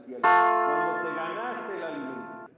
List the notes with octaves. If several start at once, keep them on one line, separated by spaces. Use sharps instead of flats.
A3 F4